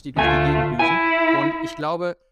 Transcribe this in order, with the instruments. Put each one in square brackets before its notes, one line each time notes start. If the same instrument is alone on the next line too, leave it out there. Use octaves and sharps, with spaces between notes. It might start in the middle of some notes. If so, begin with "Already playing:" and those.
[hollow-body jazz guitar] D2 G#5 [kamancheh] A3 F4
[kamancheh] E4 [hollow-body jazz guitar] G#5